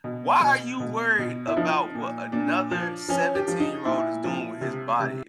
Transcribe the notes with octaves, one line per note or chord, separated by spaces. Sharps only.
B2
B2
B2
B2
E4
F3 D#4
A#2
A#2 D4
F3
F3 C#4
G4
F3
D#4
A#2 E4
F3
C3
C3